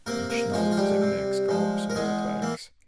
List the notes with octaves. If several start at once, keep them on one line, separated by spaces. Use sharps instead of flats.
C3 A#3 A#4
A#3 A#4
F3 G#3 F4
F4
G3 G4
C3
F3 G#3
A#4
E2 G#3 G#4
E3 A#3